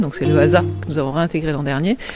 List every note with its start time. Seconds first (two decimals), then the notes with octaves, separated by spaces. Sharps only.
0.24 G2 D#3 F4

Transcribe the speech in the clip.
Donc, c'est le HASA que nous avons réintégré l'an dernier,